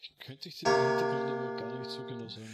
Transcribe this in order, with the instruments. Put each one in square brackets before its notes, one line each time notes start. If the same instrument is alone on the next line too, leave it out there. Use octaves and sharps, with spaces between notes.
[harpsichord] C3 A#3 C#5